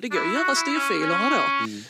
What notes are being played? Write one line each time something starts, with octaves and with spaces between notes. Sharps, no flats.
D4
E4
F#4
E4
C#4
C#4